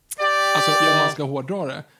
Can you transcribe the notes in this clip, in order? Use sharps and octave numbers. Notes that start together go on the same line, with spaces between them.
G4 D5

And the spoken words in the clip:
Alltså Ja. om man ska hårdra det.